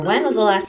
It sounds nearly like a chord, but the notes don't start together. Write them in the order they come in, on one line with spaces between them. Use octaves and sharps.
F4 F#4 G#4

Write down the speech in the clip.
when was the last